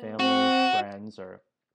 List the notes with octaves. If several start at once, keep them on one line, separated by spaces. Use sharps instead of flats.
C4 F#4